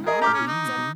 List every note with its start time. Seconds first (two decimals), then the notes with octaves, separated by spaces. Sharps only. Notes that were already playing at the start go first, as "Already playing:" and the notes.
0.07 G#4 A#4 D#5
0.22 G4 A#5 D6 F6
0.34 C#4
0.48 D#4